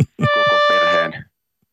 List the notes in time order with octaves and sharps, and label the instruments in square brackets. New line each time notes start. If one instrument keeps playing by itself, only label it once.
[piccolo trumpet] D5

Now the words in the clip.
koko perheen